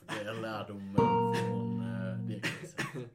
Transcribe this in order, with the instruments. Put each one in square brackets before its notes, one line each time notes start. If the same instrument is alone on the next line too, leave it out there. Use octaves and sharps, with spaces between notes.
[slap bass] A#2 F#3 A#3 [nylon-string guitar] A#4